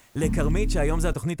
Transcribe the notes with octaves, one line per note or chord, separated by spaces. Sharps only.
D1 D#4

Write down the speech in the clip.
לכרמית, שהיום זו התוכנית